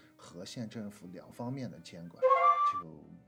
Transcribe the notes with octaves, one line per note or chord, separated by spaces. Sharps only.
C5
C#6
F5
D6